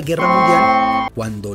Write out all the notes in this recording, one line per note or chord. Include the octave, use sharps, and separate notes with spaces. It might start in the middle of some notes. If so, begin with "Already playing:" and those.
A2 C4 C6 C#6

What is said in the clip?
Guerra Mundial, cuando